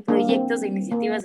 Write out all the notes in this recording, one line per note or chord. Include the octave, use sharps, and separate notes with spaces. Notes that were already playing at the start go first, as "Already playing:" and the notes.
A#3 D4
C4
A#3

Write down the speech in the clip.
proyectos e iniciativas